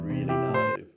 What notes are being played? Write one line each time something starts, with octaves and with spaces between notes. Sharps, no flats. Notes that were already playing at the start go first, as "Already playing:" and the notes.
Already playing: E2
C3
E4 G4
A2
C5